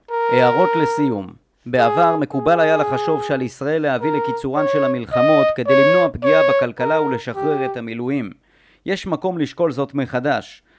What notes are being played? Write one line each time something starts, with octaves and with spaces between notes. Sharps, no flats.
A#4
G#4
G#4
A#4
C#5
D#5
C#5
C#5
A#4
G4